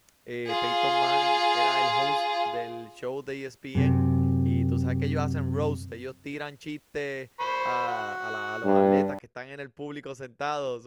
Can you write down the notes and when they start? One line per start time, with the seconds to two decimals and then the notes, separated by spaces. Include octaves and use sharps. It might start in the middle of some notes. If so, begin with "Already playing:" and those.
0.47 F4 G#4
3.75 F#2 C3
7.40 C5 B5 C#6
7.87 F#4 F#5
8.64 G2